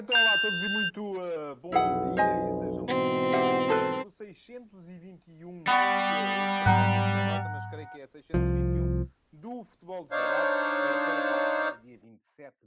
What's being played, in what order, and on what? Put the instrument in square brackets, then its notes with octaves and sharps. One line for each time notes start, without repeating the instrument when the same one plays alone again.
[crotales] G6 F7
[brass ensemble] B1 F2 [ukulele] E4 G#4 F#5
[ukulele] C5 D#5 G#5
[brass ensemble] G#2 B2 E3 [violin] C4
[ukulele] G4 E5 F#5
D#4 A4 B4
[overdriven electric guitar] G3 [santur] B3 C#6
[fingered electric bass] G#2 F#3 B3 [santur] F#5 A#5
[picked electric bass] C2 F3
[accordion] D4 D#4 C5 C#5 F5